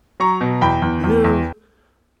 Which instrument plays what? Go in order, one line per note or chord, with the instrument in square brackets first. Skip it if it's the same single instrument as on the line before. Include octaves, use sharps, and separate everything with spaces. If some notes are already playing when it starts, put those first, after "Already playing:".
[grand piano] F#3 A#5 C#6
B2
E2 G5 B5
E2
E2
E2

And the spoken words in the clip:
knew